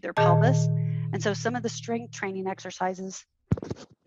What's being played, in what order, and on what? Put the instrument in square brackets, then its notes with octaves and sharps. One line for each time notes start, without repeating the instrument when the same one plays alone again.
[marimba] A#2 D#3 G#4 D#5 A5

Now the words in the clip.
their pelvis. And so some of the strength training exercises,